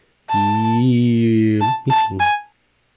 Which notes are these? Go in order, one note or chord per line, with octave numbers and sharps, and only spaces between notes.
A5
A5
A5
G#5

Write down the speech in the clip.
e enfim,